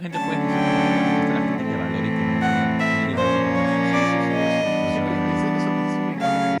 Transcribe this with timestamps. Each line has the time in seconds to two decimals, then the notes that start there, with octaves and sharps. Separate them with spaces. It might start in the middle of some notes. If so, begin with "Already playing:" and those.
0.13 D3 F#3 A3 C#4 A5
0.51 G5
1.65 A2 E3 A3 C4
2.41 F#5
2.79 E5
3.17 A#2 F3 A#3 C#4 C5
3.55 C#5
3.93 D5
4.31 D#5
4.69 E3 G3 B3 D4
6.21 C#3 F#3 A3 C#4 F5